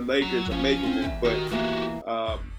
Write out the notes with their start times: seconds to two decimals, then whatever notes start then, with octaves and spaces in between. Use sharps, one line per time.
0.22 F#3 A#5
0.52 F3 C#4
0.83 C4 F4
1.02 E2 C3 E5
1.25 D#3 F#4 G4
1.52 E3 A#3 B3 F#4 G4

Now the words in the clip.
Lakers and making it, but um,